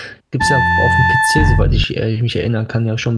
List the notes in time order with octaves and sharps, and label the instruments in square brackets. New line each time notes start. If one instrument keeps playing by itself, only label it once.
[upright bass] F2 [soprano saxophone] A5
[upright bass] F1 D3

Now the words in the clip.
Gibt es ja auf dem PC, soweit ich, ich, mich erinnern kann, ja schon ein